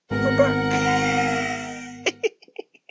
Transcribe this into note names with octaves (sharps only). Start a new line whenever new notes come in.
G#1 G#2 B3 A#4 F#5